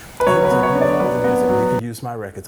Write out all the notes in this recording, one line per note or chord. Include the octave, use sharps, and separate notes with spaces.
B4
F#3 C#5
B4
B3
C#5
D4
D5
F#3 B4
B3
F#3